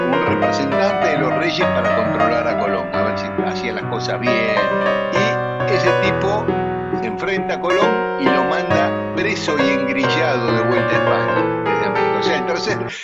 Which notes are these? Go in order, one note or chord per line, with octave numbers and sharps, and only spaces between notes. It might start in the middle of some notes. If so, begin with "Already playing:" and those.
Already playing: F3 B4 C#5
A#4 C5
G#2
D#5 F5
G3 D5 E5
F#5
D#5 F5
D#3
D#5 F5
F#2 C#5 D#5
D#5
D5 E5
D#3
D#5 F5
G3 E5
F5
D5 E5
G2 D5 E5
F#3
B2
G3 C#5 D#5
D#5
C5 D5
G3
D5
C#5 D#5
B2 C5 D5
B2 C#5
D5
B4 C#5
E2
F#3
F#3
F#3
C#5
F#3 A#4 C5
F#3 C5 D5
G#2 C#5 D#5
E3
C5
G3 B4 C#5
B2 A#4 C5
A#2 C5 D5
C#5
C5 D5
A#2 C#5
A#4 C5
C#5
C5
E3 A4 B4
G#4 A#4
G3
G4 A4
F#3
A#2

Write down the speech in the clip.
un representante de los reyes para controlar a Colón, a ver si hacía las cosas bien. Y ese tipo se enfrenta a Colón y lo manda preso y engrillado de vuelta a España desde América. O sea, el tercer